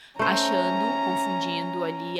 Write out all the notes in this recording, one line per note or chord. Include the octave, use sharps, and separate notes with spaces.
A3 C#4 C5 A#5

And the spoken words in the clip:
achando, confundindo ali